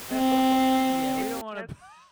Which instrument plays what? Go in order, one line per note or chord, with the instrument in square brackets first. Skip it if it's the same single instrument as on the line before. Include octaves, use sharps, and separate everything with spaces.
[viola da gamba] C4